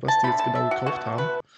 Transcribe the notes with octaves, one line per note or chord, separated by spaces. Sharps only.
A5
D3 A3 B5
A5
E5
F#4
B2 A3 F#4
B4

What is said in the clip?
was die jetzt genau gekauft haben